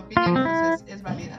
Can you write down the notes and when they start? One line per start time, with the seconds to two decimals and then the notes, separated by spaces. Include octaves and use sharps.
0.17 F4
0.26 F3
0.36 C4
0.45 E4